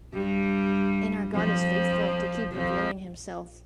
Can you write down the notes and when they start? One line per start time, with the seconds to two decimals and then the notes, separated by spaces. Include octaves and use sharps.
0.14 G2 G3
1.34 F2 F3
2.54 F2 F3